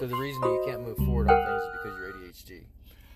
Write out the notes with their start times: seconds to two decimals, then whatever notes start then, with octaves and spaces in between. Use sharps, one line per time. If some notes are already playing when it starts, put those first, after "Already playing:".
0.13 C6
0.42 F#4 C5 D#5 B5
0.98 C#2 G3
1.28 A#4 F#5 G5 D#6 F6 F#6